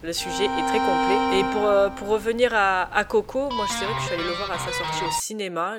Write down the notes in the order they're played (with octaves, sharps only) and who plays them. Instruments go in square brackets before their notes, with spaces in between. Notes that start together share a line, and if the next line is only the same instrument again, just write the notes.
[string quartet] C4 A#4 G5
[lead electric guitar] E4
A#3
C3
C5
G3
C2
B4
D#3
A#5